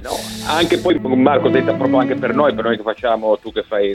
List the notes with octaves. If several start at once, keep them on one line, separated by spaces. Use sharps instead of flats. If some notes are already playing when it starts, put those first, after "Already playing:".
A2 F#3 A3
A3
E3 E4
C#3 C#4
A3